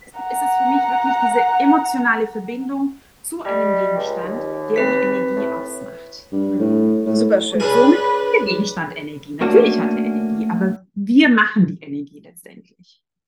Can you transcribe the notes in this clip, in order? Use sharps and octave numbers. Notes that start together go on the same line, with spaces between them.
F#5 A#5
G3 D#5
C#2
D#2
C4 B4 B6
A2
G2
A2
A2
C#4 D4 G#4 B4
A3 A#3 C#4 D4 F#4